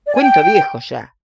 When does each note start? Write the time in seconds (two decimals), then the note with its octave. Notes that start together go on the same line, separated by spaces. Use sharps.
0.07 D5
0.15 G#5
0.22 G5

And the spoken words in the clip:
Cuento viejo ya.